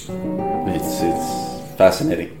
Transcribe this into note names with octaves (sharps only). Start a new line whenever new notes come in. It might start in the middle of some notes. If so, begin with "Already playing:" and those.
F#3
D#4
G4
B3
F#3
D#4
G4
B3
F#3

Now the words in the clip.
It's it's fascinating.